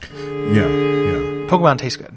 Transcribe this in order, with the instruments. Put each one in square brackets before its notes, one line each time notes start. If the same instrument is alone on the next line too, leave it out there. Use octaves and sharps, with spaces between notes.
[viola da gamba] D3 G#4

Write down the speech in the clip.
Yeah. Yeah. Pokemon tastes good.